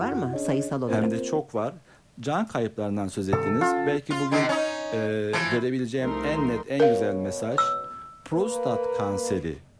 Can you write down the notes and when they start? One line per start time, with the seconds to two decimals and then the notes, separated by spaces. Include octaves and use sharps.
0.01 F#2 E4 F#4 F#5
0.33 C#4 D4 G#4 C#5 D#5
0.89 A#3 C4 F4 A#4 C5
3.33 G2 C3 D#3 A4
3.61 C#4 F4
4.11 F4
4.31 B2 D3 D#3
4.49 C#4 D#4
5.33 E3 F3
5.99 C2 F3 A3 D#4 A#4 C6
6.80 B2 A#4 C#5 F5
7.58 E6
8.34 A#3 B4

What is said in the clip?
var mı sayısal olarak? Hem de çok var. Can kayıplarından söz ettiniz. Belki bugün e, verebileceğim en net, en güzel mesaj prostat kanseri